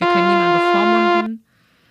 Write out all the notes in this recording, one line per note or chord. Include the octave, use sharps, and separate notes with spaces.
F4